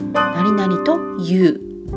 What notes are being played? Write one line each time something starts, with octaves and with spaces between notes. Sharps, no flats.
D5 A5 C6 D#6 F#6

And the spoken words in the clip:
何々と言う